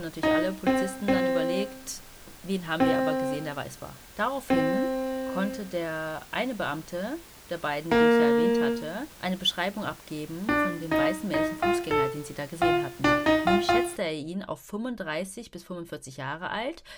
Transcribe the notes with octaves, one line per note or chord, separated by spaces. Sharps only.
D#4
C4
C4
C4
C4
A#3
D4
D#4
D#4
F4
A4
F4
D4
D#4
F4
F4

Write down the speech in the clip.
natürlich alle Polizisten dann überlegt, wen haben wir aber gesehen, der weiß war. Daraufhin konnte der eine Beamte der beiden, die ich ja erwähnt hatte, eine Beschreibung abgeben von dem weißen männlichen Fußgänger, den sie da gesehen hatten. Nämlich schätzte er ihn auf 35 bis 45 Jahre alt,